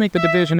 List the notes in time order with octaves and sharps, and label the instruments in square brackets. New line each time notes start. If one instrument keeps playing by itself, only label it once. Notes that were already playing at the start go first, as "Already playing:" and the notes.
[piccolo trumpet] E5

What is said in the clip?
make the division